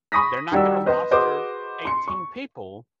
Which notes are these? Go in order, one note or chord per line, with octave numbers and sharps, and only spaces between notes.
B5 C#6 D#6 A#6 B6
D#3 G3 F#4 D5 E6
B4 C5 D#5
F#4 G#4 B4 C5 D#5 D6
C6 C#7
C#6